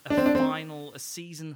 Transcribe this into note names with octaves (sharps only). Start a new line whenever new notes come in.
D4
C4
D4
C4